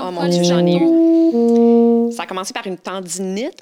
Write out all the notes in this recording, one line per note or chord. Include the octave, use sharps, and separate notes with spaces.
F3
E4
A#3